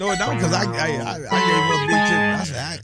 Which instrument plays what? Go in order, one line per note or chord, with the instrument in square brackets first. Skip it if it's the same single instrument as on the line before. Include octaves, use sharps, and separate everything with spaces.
[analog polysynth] F#5 B6
A#2
[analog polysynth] F#3 A4 C6 [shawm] B5
[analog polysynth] G#4
[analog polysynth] G#3 G#5 [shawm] A5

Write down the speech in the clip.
No, it don't. Cause I, I, I, I gave her a big tip. groin I said,